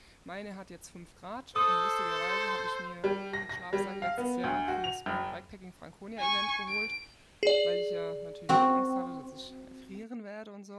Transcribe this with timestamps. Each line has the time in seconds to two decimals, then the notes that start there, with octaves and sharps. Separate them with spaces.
1.56 A4 C5 D#6
3.04 G3
3.33 A#6
3.49 A#6
3.73 G3
4.02 F5
4.18 B3
4.44 D2
4.68 F#4
4.84 F7
5.06 F#1
6.18 G#5 C#6
6.68 D7
7.43 G#4 D5
8.49 C4 F#4